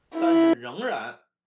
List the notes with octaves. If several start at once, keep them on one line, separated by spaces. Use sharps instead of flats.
E4